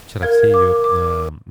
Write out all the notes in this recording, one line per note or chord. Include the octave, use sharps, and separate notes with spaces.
A#4 F5 G#6
D6
D6